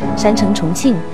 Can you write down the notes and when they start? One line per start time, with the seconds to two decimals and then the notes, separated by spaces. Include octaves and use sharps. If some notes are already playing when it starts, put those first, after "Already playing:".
0.01 C#2 C#3 G3 A#3 G#5
0.18 F5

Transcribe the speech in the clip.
山城重庆，